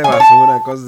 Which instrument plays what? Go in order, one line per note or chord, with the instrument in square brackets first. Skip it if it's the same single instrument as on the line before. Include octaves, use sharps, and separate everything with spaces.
[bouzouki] G#5
C#5
A5